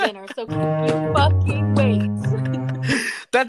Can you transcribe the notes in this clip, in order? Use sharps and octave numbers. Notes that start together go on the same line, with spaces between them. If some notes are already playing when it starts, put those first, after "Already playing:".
D#3
F#2
G#2
C3